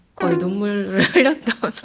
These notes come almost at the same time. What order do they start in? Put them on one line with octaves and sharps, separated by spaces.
F#4 C#4 B4 F4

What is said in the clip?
거의 눈물을 흘렸던.